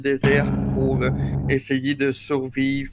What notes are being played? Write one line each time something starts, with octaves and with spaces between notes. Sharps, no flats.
F#1 C2 C#3 G#3